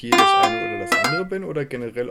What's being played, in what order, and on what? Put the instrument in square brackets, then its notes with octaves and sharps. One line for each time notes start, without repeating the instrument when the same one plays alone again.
[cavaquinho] F4
G4
F4
E5
F5